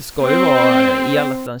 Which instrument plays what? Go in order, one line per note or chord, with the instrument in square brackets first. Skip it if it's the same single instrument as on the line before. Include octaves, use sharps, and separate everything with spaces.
[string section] C4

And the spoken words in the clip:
ska ju vara eh, i allettan